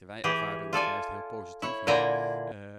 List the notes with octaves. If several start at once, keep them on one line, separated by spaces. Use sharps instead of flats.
E3 G4 G#4
F4 A4 D5 G#5
E4 C#5
A#2 D3 E4 G5 G#5 A#5